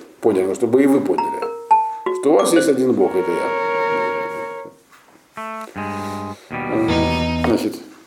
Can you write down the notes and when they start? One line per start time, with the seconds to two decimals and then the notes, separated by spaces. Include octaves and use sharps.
1.18 A#5
1.42 A#4
1.71 A5
2.06 F#4
2.39 D6
2.56 C5
3.05 A#4 C#5
5.37 A3
5.76 G2 G#3
6.51 D#2 B2 G3
6.88 E2 D#4